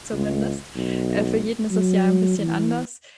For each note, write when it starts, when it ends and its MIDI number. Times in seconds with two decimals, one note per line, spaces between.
0.12 0.54 37
0.76 1.49 35
1.71 2.37 54
2.38 2.83 52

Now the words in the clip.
zumindest, äh, für jeden ist es ja ein bisschen anders,